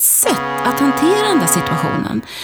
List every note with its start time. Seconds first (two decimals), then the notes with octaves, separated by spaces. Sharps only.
0.24 C#3 B3 G#4